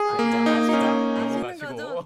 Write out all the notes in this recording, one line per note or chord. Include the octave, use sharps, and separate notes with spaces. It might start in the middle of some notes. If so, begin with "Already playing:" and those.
Already playing: G#4
A#3
D#4
D#4
C#4